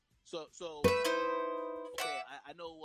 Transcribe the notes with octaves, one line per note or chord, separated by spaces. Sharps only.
A3 B4 E5
D#4 E4 C5
E5 F#5 D6